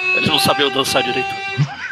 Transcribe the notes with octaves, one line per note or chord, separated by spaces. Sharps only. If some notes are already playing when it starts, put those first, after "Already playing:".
Already playing: F#4
G4
G4
G4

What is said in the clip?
Eles não sabiam dançar direito.